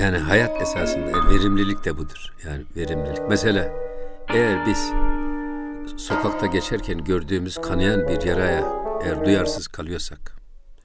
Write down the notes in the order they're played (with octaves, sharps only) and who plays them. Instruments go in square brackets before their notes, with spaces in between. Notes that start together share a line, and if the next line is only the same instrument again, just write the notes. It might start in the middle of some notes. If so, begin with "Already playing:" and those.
[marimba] D#4
C#5 D#5 A#5 B5
C#4 C#6
A#3 F4 G#4 C#5 D#5 E5
[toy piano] D#6
[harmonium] D#3 [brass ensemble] D4 D#5 [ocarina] B4
[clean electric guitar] D4 G#4 A#4 D5
[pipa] F3 D4 D#4
[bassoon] E3
B4
C#3
C#2
G3
G#4
A3
D#3
D#3
D4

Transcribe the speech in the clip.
Yani hayat esasında eğer verimlilik de budur. Yani verimlilik. Mesela eğer biz sokakta geçerken gördüğümüz kanayan bir yaraya eğer duyarsız kalıyorsak,